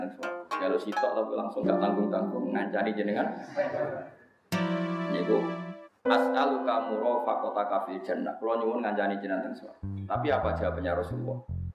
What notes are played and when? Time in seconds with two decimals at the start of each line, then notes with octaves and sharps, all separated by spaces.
0.23 F3
0.51 D#3 G#3 C#6
0.92 F#3 G#5
1.63 F#3 G3 D4 F4 G4 D5
4.52 F3 F#3 E4 D5
6.05 C4 B4 D5
9.83 G2
10.15 B2
10.30 G2
10.43 E2
11.11 B2
11.49 F1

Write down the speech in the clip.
teng swarga. Jaluk sitok tapi langsung gak tanggung-tanggung ngancani jenengan. Niku as'aluka murafaqataka fil jannah. Kulo nyuwun ngancani jenengan teng swarga. Tapi apa jawabannya Rasulullah?